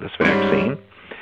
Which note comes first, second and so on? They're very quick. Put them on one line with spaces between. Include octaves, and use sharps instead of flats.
G#2 G3 C#4